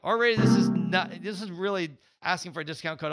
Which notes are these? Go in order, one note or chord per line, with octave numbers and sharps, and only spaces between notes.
C3 E3 G3 A3 A#3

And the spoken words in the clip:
Already, this is not. This is really asking for a discount code.